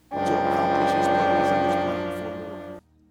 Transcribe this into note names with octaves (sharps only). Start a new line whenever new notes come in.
C#2 F#2 F3 D4 G5